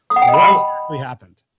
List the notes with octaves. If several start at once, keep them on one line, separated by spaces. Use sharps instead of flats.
D#6
F#5
G5
D#5
B5